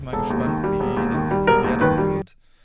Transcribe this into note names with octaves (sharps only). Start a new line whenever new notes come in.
E1 A4
D#2
D#3
G3
E1
D#2
D#3
G3
E1 A#4
D#2
D#3 B4
G3